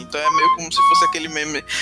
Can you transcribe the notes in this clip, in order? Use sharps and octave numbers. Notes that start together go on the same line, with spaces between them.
C6
C#6
C6
C#6